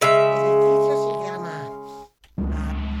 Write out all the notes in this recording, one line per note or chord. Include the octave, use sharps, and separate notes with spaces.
C#3 G#3 E5